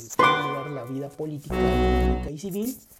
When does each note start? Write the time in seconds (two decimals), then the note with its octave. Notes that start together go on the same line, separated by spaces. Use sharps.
0.19 B4 F#5 C6 D6
1.50 B1 F#3